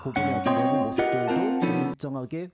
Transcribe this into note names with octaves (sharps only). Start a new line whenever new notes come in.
G2 C#4 F#5
C4 F4 C#5 D#5 G5 C6
F4 G4 A#4 D#5 F#5
C4 F4 A#4 F#5 A5
D3 F3 B3 C#4 D#4 A4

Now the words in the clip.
고분의 어떤 내부 모습들도 일정하게